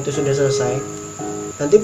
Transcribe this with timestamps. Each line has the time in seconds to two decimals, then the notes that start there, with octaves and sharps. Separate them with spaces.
0.12 D#3 G#3 F#4 G#4
0.65 D#3 G#3 F#4
1.19 D#3 G#3 F#4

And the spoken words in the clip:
itu sudah selesai nanti